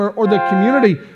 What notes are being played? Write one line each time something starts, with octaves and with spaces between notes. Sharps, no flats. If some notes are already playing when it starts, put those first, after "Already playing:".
F4 C5 G5